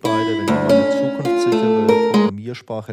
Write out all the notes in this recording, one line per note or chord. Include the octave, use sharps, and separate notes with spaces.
E4
D2
C#4
F4
A3
A#4
G#3